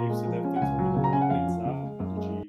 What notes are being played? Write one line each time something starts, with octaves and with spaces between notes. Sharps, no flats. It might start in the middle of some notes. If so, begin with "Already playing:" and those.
Already playing: A#2 A#5
G#3
F3
C#4
F#5
C#2 G#5
F#3
C#3
A#5
C#4 G#5
F#5
F2 F5
F3
C#3
G#3
F#2
G#3